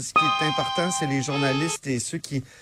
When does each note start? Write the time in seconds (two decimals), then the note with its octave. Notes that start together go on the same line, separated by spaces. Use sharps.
0.16 G5 C6 D#6
1.29 G#4 A4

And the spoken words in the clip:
ce qui est important, c'est les journalistes et ceux qui